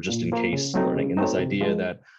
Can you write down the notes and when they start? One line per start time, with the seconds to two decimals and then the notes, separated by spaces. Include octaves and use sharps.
0.09 A#2
0.32 F3 A#3
0.53 C#3
0.74 F#3 A3 C4 D#4
0.96 C#3
1.17 F#3 A3 C4 D#4
1.39 C3
1.61 F3 G#3